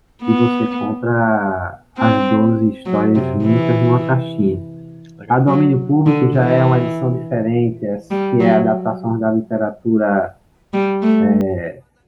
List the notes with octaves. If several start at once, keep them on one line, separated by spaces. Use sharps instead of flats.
B3
C4
F#3
C3
E3
F#3
D3
E3
G3
F#3
G3
A3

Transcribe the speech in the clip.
e você compra as 12 histórias juntas numa caixinha. A domínio público já é uma edição diferente, que é a adaptação da literatura, é,